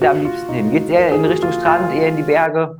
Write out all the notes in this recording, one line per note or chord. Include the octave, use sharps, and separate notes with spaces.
F#4
F4
D#4
F#4
A#4
G#4
F#4
F4
F4